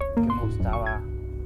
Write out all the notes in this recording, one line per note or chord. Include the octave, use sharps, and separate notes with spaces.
C#5
A#3
C6
A2
F#2
C#6
G#6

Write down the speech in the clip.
que me gustaba